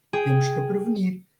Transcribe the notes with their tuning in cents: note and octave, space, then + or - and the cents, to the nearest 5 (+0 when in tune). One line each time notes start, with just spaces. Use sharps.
G#4 +0 G5 +0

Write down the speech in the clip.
temos que prevenir.